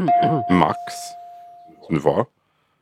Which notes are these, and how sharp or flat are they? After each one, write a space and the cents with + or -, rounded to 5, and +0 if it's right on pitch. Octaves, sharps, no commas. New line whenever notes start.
F5 +5